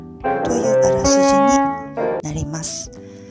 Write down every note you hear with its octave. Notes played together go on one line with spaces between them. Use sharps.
F2 C#3 C4
E2 G2
C3
C#4
D2 D3 D#3 F3 G3 A#3